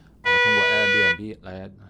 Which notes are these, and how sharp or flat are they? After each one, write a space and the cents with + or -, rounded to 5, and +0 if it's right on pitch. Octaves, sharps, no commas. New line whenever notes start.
B4 -20